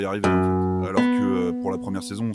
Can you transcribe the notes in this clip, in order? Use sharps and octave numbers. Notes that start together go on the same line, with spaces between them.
F#2
B3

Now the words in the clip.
y arriver en fait. Alors que pour la première saison, on